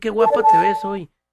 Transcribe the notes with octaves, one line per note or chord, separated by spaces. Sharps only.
A#4
A5
D5
A4
A5